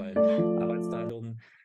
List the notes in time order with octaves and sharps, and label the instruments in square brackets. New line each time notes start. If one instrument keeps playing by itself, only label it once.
[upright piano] A3 D5
F3